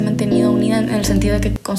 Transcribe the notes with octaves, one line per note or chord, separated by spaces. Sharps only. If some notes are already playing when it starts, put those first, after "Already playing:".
Already playing: C3 E3 B3
B2 B3 D4 F4
A1 A2 G3 D4